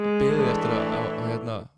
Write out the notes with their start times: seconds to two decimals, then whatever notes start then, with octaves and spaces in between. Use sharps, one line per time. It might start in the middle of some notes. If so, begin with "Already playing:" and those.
Already playing: G#3
0.25 A2 E3 A3 D4